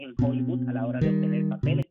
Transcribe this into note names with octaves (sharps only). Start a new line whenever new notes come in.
B2 C4
D#3 G3
B2 D3